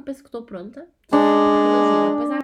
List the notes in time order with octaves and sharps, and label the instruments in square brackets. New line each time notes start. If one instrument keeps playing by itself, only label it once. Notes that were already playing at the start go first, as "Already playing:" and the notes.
[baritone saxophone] G#3 [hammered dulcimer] D4